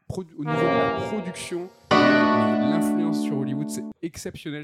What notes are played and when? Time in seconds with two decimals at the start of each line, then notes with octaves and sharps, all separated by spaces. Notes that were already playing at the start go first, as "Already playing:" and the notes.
0.47 F#2 C3 E3 A#3
1.91 A3 D4 F#4 B4 D5 D#5